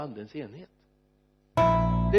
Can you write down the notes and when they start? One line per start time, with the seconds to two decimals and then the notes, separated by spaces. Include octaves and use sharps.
1.57 A#1 A#2 E4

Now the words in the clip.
andens enhet. Det